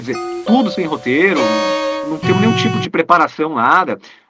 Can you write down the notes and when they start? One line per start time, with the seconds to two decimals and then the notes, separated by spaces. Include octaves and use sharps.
0.13 F4 F#5 D#6
0.46 C5 D5 F#5
1.34 D#4 C#5
2.23 A2 C3 F3 F#4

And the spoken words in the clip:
dizer, tudo sem roteiro, não temos nenhum tipo de preparação, nada